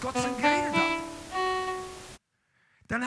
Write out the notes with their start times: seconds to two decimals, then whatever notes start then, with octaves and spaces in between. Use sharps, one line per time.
0.15 B3
0.43 D4
0.73 E4
1.32 F#4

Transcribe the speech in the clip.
Gott zu ihm geredet hat. Dann